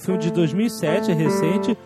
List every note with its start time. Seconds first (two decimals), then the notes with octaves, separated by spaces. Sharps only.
0.09 A3
0.87 A3
1.26 G3